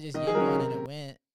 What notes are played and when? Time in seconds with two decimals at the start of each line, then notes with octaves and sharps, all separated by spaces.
0.14 D#3 D#5
0.27 G#4
0.35 F#3 C#4 A#4
0.55 C3